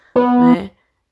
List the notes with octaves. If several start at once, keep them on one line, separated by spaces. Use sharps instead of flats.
B3